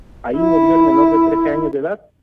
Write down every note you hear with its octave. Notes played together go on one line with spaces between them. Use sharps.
E4